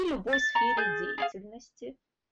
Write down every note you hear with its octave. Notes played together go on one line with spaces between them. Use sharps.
A6
A#5 C#6
G#4 G6
G#4 C#5 F5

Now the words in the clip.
любой сфере деятельности,